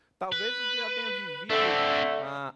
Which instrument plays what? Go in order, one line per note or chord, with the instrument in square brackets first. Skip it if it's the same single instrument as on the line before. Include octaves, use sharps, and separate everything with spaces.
[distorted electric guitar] B4
[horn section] D3 A3 [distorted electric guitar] C4 D4